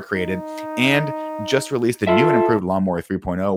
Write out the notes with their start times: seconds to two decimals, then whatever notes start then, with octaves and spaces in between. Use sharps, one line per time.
0.15 D#4
2.07 F4 A4 E5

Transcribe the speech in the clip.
created and just released the new and improved Lawnmower 3.0.